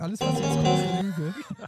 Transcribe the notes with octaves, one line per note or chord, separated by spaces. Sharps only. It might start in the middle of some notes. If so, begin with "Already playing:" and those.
D#2 C4
D#2
C#4
D#2
F#3 C4